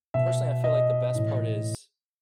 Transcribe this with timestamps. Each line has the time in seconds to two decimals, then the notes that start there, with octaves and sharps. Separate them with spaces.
0.14 B2 E5
0.64 D#5
1.15 A2 E3